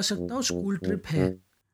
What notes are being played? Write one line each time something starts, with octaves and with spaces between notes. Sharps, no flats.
F2
F2
F#2
F#2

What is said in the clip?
सकता हूँ? स्कूल ट्रिप है।